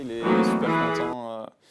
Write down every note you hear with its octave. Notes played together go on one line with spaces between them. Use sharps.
E3 F#3 A3 A#3 C4 D#4
E3 G#4 B4